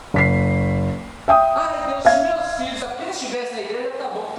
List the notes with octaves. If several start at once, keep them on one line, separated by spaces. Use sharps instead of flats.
F#1 B6 C7
E5 G5 D#6
E5 F5 G#6